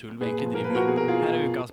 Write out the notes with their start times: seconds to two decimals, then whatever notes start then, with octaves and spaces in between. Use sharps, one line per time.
0.21 A#2 G#4 B4
0.38 F3
0.54 A#2 A#4
0.64 B4
0.70 F3 F#4 A#4
0.86 B2 G#4
0.97 A#4
1.08 F4 G#4
1.20 B2